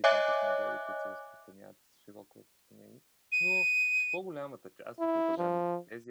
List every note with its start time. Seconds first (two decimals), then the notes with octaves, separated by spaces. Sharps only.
0.04 C#5 D#5 E5 G#5 D6 F#6
3.32 D#7
5.00 E4
5.38 F3